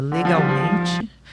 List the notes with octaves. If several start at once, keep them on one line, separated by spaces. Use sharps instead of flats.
D3
F3
G3
F3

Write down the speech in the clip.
Legalmente,